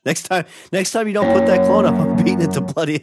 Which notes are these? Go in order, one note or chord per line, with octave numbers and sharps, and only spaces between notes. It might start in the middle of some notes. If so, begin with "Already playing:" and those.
F#2 A#3 C#5